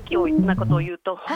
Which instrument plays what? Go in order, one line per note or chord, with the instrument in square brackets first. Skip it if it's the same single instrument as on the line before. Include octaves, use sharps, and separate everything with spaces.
[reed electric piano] F4
D#4
F#3
A2
D3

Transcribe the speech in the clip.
直なことを言うとはい。